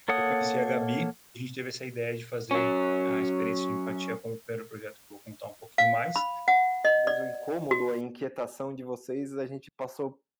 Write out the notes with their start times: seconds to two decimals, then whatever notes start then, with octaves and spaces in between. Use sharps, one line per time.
0.08 A#3 A4 C#5 F#5 D#6
2.51 F#3 C#4
5.78 F5
6.16 B5
6.48 F#5
6.85 D#5
7.07 D5
7.71 F#4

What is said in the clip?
eu conheci a Gabi e a gente teve essa ideia de fazer a experiência de empatia como primeiro projeto que eu vou contar um pouquinho mais. Talvez o incômodo, a inquietação de vocês, a gente passou